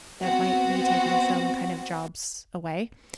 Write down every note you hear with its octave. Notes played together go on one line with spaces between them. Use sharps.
B3 C4 F#4